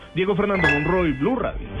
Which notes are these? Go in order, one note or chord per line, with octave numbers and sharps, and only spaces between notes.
G#6 B6 C7 E7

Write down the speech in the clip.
Diego Fernando Monroy, Blue Radio.